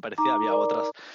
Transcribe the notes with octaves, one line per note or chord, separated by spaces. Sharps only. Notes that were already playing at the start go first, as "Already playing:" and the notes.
D#4 A#5 D6
A#4 D5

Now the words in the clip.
parecía, había otras